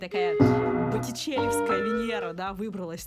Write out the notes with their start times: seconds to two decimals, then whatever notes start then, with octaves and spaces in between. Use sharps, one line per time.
0.12 G#4
0.40 B1 F2 B2
1.36 G2 A#4 A#5
1.69 E6 A6